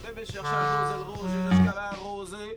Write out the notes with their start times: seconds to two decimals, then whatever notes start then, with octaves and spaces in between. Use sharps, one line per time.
0.43 D3
1.19 F#3
1.51 F#2